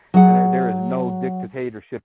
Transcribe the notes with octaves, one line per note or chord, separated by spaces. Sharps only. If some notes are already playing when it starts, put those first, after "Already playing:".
F#3 G#4 F#5